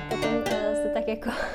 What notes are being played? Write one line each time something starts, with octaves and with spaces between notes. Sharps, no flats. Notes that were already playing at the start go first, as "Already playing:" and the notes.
Already playing: D3
F#4
D4 D#4
G4
D4 F#4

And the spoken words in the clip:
potom uh, se tak jako